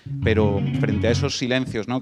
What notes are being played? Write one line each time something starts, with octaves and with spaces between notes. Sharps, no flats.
C#3
F#2
C#3 A3
C#3 A#3
B3
C#3 C4
F#2 C#4
C#3 B3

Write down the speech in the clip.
Pero frente a esos silencios ¿no?